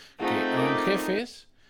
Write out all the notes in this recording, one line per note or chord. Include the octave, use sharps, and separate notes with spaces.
A3 C4 D#4 F4 G#4 F#5
A#4 D6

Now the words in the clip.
que hayan jefes